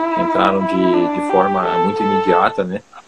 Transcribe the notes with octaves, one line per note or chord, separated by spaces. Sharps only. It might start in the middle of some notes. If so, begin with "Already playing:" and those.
Already playing: E4
E4
D4
G4
A4
A4